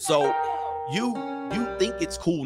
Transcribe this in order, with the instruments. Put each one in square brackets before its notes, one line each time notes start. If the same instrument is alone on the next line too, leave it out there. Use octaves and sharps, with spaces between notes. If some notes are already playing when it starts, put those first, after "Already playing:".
[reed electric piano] A#4 G5
[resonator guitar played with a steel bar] C#4
[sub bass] B1 [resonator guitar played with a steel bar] G3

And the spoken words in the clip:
So go? you you think it's cool